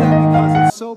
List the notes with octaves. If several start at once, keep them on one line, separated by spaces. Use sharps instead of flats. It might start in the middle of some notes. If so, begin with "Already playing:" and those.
Already playing: G#2 D#3 A#3
D#5
F5
F#5